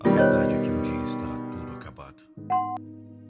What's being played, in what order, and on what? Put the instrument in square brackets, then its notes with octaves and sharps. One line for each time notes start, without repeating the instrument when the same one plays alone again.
[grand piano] B2 D#3 G3 [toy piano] F4
[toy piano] C5 C#5 D#5
F#5 C6